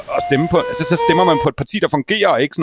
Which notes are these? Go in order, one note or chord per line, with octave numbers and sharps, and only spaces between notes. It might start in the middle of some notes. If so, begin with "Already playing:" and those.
F5
B4
A#4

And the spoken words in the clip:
at stemme på, altså så stemmer man på et parti, der fungerer, og ikke sådan